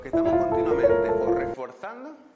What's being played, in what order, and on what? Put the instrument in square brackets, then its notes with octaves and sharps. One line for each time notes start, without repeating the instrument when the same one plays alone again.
[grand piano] E4
E4
F4
A4
A#4
C#5
A#4
A4
F4